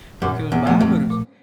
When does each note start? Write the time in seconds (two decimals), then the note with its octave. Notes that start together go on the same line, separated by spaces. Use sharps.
0.22 F#2 A#2
0.52 E2
0.66 E2 F3 A3
0.81 F2
1.10 A#2